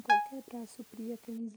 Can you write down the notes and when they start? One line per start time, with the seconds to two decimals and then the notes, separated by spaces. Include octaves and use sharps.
0.10 G#5